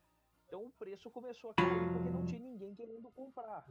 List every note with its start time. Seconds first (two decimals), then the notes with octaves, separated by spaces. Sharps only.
1.58 C2 F2 F#3 F4 B5